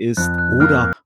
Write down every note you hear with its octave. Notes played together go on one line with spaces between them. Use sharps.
F2 F#6
F#6
A#3 F6